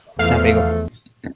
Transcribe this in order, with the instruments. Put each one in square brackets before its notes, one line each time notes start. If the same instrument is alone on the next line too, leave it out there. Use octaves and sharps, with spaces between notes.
[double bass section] E2 F3 [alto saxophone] A3 [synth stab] F5